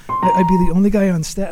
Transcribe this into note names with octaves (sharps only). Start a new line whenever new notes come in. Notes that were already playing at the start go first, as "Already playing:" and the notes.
C6
A#5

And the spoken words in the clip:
I, would be the only guy on staff.